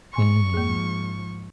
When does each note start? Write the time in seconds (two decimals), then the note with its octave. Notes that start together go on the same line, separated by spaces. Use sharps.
0.14 G#5 C6 C#6
0.54 G#2 F3 A#3 G#4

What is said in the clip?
Hm.